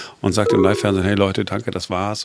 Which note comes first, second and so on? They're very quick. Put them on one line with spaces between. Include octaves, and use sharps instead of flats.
A#4 F4 G#4 G4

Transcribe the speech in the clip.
und sagt im Live-Fernsehen, hey Leute, danke, das war's.